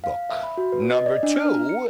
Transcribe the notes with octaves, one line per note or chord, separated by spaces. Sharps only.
F5
E5
B5
F#4
B4
D#5
D5
D4
F6
A#5
C#7